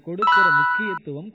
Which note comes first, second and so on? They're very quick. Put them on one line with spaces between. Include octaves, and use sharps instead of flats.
E6 B5 F#6